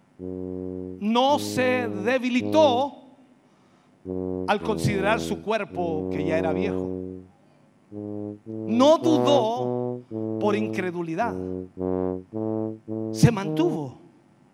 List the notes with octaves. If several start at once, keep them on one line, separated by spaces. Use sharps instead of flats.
F#2
G#2
G#2
F#2
E2
F#2
G#2
A2
B2
B2
A2
F#2
F#2
A2
A2
D#3